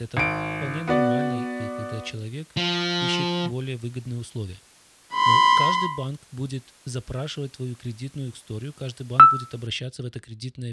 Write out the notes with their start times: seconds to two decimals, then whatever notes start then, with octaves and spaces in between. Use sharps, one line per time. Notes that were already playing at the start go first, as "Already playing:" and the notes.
0.17 G#1 D7
0.87 B3 F#4 D5
2.57 F3
5.14 B5 C6
9.20 E6